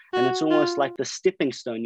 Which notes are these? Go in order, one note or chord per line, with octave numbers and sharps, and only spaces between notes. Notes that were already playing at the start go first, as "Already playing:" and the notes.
F#4
F4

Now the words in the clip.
And it's almost like the stepping stone.